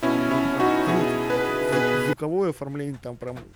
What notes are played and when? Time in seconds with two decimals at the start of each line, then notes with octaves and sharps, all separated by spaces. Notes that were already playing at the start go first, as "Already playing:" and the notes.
0.03 B2 C#4 E4
0.31 C#4 E4
0.59 D#4 F#4
0.88 B2 E4 G#4
1.30 G#4 B4
1.72 B2 G#4 B4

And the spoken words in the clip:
Он прям крут. Вот звук- звуковое оформление там прям